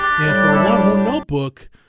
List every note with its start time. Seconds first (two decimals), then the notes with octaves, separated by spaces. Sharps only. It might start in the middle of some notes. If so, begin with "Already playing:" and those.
Already playing: D4 G4
0.22 A2 G3
0.51 E4 A4
0.65 D4 G4
0.95 D4 G4